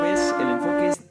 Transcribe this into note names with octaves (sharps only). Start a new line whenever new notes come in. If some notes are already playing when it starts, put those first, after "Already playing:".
Already playing: D4
F4
D4
D4